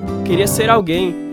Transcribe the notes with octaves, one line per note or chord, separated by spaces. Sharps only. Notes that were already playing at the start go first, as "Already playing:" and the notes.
Already playing: G2 G3 C4 G4 F5
D2 C3 G3